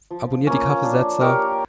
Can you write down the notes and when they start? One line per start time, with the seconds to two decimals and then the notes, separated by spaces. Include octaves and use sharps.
0.10 F3
0.47 A#3 C#4
0.84 D4
1.21 G4 A#4 C#5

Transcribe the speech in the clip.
abonniert die Kaffeesätze,